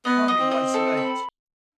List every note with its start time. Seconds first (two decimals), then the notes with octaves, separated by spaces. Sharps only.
0.05 B3 D#5
0.28 D#5
0.39 C4
0.51 D#5
0.74 A4
0.97 B5